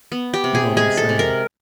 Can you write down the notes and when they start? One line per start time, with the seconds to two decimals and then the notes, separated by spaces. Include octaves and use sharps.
0.12 B3
0.34 G4
0.44 C3
0.55 G#4
0.77 G#3 G#4
0.97 A4
1.09 C3
1.19 A#4